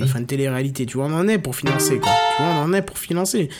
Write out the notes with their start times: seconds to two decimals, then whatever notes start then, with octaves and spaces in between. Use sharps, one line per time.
1.66 D#3 G4
2.03 A4 F5 A#5